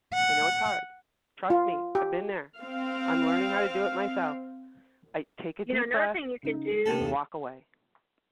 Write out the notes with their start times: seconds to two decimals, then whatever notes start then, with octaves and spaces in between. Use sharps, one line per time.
0.14 F#5
1.50 F4
1.95 G4
2.58 C4 F5
6.43 C#3 D#4
6.71 G#3
6.86 C3 A3 A#3 C#4 A4
7.00 D#2 D#3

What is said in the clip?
I know it's hard. Trust me, I've been there. I'm learning how to do it myself. I take a You know, deep another breath thing you can do and walk away.